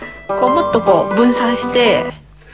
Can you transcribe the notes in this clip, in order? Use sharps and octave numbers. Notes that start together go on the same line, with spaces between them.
E5
G3
C6
D6
G3
B4
D6
B3
B5